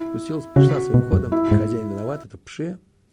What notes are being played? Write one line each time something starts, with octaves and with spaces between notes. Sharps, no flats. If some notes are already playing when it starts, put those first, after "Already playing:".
Already playing: E4
C#3 F#4
B2
F#2
E4
G#2